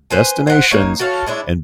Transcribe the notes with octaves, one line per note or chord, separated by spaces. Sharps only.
B4 C5 G#5
C5 F#5
A#3 D#4 C#5
F#4 A4 C#5 F5
G#3 C#4 D4 E4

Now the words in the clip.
destinations, and